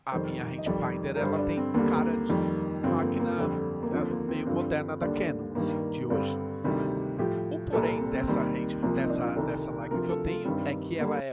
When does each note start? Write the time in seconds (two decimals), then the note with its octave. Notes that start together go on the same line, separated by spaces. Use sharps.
0.12 F2 D#3 G3 C5
0.58 D#5
0.66 F2 D#3 G3 D5
1.16 A#4
1.20 G2 D3 G3 C5
1.39 D4
1.57 C4
1.74 D#2 D3 G3 A#3
1.85 C4
1.96 A#3
2.29 F2 D#3 G3
2.83 G2 D3 F3 C4
3.01 A#3
3.15 C4
3.20 A#3
3.38 F2 D3 G3 C4
3.83 A#3
3.92 D#2 D3 F3 C4
4.11 A#3
4.28 C4
4.46 G2 D3 F3 C4
5.01 D#2 D3 G3 D4
5.55 G2 D#3 G3 A#3
6.10 G2 D3 G3 C4
6.64 D2 C3 D#3 G3
7.18 A2 F3 G4
7.73 C2 A#2 G3 A4
8.01 C4
8.14 C4
8.28 D#2 D#3 G3
8.82 C2 C3 F3 A#3
8.96 C4
9.04 D#4
9.10 D4
9.23 F4
9.36 C2 C3 D#3 G3 A4
9.91 D2 C3 F3 A#4
10.10 A4
10.27 F4
10.45 G2 D#3 G3 C4
10.99 D3 G3 A#3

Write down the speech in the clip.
a minha rangefinder, ela tem cara de máquina é, meio moderna da Canon, assim, de hoje. O porém dessa range, dessa, dessa Leica que eu tenho é que ela é